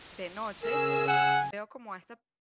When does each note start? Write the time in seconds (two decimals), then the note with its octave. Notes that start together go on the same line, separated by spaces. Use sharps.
0.63 C#3 G#4 A#4 E6
1.08 F#5 G#5